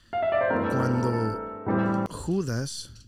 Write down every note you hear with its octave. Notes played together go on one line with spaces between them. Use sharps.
F5
E5
D5
C5
G2 E3 A3 C4 A#4
A4
A#4
A4
A#4
A4
A2 E3 G3 C4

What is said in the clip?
cuando Judas,